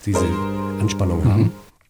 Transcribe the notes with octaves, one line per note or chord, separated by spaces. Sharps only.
G2 G#4 A#4 C5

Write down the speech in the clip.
diese Anspannung haben.